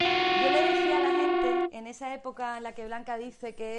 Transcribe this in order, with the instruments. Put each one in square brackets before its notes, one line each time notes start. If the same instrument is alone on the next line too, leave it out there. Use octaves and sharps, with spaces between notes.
[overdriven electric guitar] F4 F#4